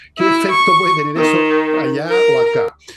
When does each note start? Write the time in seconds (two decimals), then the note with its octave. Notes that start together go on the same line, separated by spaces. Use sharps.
0.19 E4
0.51 C#6
1.16 D#3
2.09 A#4